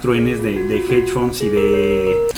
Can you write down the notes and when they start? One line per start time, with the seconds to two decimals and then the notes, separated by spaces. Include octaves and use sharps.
0.15 G#4
0.39 F4
0.56 F#4
0.73 F4
0.90 F#4
1.41 G#4
1.57 A#4
1.73 C#5
1.90 A#4
2.07 A#4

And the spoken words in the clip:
truenes de, de hedge funds y de